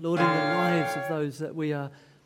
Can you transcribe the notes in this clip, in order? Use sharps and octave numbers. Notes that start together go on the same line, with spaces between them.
A#2 D3 F4 C#5 F5 G5